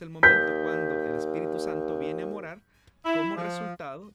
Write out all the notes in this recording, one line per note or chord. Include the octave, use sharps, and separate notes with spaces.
D#2 G6 B6
E4
F3